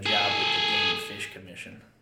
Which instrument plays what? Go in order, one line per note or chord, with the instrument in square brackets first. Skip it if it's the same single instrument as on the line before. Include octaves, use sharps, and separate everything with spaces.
[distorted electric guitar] G#4 A4